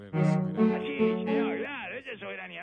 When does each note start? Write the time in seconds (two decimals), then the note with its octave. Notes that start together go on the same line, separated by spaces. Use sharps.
0.14 D#3 F#3
0.57 F#3 A3
0.99 F#3 A3
1.27 A3 C#4